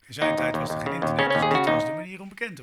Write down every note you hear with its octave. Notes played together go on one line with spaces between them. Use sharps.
D#2 D#4
D#2
D#2
D#2
C#3
D#2
C#3 C#4
D#2 C#4
G#4
C#3 F#4
D#2 D#4